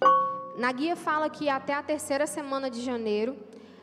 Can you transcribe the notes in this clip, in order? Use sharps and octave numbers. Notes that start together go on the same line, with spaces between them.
C5 C#6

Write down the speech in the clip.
Na guia fala que até a terceira semana de janeiro,